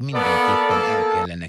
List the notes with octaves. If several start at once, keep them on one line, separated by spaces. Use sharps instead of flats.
A#3 B3 A4 D5
A#3 A4